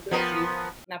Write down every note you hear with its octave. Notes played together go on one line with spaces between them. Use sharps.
F3 B3 A#4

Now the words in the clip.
Brasil na